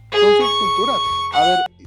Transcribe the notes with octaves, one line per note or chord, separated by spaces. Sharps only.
G#4
C#6
F#5